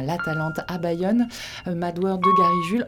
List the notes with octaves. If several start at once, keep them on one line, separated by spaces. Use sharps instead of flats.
F6
C#6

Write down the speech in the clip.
La Talente à Bayonne. Euh, Mad World de Gary Jules